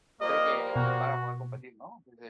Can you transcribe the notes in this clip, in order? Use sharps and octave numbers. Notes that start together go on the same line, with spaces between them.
F3 G3 A#3 D#5
B2 F#4